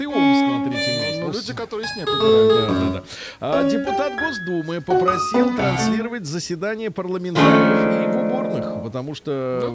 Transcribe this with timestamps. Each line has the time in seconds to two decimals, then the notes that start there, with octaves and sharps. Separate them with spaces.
0.11 C#4
0.73 D5
1.83 G#5
2.07 G#4
2.20 A3
2.50 G#4
2.69 F#2
3.52 C#4
3.87 G4
4.18 G#6
4.90 F#4
5.08 D#6
5.34 B3
5.59 C2
5.79 A3
7.35 D#3 F3 G#3 A3 C#4 D4